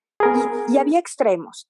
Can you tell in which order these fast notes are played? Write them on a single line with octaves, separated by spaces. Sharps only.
G#4 A#4 B3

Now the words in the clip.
y, había extremos.